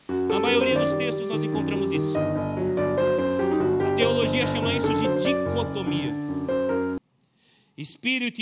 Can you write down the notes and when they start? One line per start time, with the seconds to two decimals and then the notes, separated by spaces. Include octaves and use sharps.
0.09 F#2 F#4
0.29 G3 A4
0.45 F#2 A#4
0.61 C5
0.71 D#3 D5
0.91 G3
1.12 G3
1.33 D#3
1.53 F#2
1.74 G3
1.94 D#3
2.15 G1 D#5
2.36 G1
2.57 F#3
2.77 G1 D5
2.98 F#3 C5
3.18 F#2 C5
3.39 F#3 G4
3.51 D#4
3.60 G1 F#4
3.80 G1 G4
4.01 G1 C5
4.22 G1
4.42 G1
4.62 F#1 A#4
4.84 D3 A4
5.04 F#3 C5
5.16 C5
5.24 F#2 D5
5.46 F#1
5.66 F#1
5.86 D3
6.07 D3
6.28 F#2
6.48 F#2 C5
6.69 F#2 A#4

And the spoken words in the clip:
Na maioria dos textos nós encontramos isso. A teologia chama isso de dicotomia. Espírito